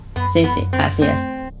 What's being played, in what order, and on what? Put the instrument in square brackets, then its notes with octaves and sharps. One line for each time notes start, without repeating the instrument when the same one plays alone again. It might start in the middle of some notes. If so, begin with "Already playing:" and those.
[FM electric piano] F#2 [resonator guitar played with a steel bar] B3
[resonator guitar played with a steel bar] B3
[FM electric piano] F#2
[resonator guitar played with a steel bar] C4
[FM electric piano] A3 [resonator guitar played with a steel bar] C4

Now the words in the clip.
Sí, sí, así es.